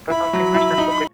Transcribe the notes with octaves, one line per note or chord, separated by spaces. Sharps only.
E4 B5
F#3
E4
D#4